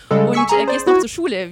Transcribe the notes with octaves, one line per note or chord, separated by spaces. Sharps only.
C#3 G3 G#3 A4
G#5 C#6 E6 B6 C#7
C#4 G#4 G#5 A#5
G#4 C5 D5
E4 F#4